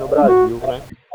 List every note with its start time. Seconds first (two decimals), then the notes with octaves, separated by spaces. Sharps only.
0.17 D4
0.23 G#3
0.28 F#4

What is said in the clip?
no Brasil, né?